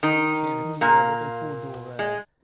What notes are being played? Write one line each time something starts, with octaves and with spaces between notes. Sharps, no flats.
D#3 D#4
A#2 A#3
G#3